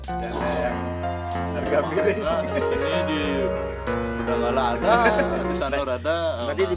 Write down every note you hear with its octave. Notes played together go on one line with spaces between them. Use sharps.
F3 F#5
F2
D#5
F2
F3 F5
F2
F3
F#2 D#5
F#3
G#4
F#2 A#4
B4
C#5
F#3 D#5
F#2
C#5
F#2
A#2 B4
A#2
A#4
G#4
A#2
F#3 F4
F#3 F4
F#3 F4